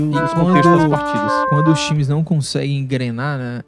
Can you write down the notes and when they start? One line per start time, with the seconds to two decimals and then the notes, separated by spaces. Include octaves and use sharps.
0.14 E4 B4
0.47 F#4
0.52 F4 C5
0.65 F4
0.77 D#4
0.91 D4
1.28 C5
1.65 D4